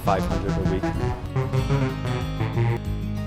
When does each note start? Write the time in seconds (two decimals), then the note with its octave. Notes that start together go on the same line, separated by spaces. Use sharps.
0.07 E3
0.19 F3
0.30 E3
0.49 E3
0.65 E3
0.83 E3
1.00 B2
1.36 C3
1.53 C3
1.70 C#3
1.81 C3
2.05 B2
2.40 A2
2.57 A#2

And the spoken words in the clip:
500 a week.